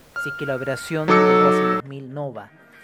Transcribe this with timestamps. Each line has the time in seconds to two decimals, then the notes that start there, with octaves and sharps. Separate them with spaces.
0.16 F6
1.08 F#3 D#4 A4 D6 E6 C#7